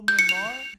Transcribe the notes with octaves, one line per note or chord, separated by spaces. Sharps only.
G6
C#7
F7